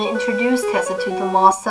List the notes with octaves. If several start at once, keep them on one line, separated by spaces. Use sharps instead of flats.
C#5
B4
G#4
B4
C#5
B4
F#4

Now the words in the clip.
to introduce Tessa to the master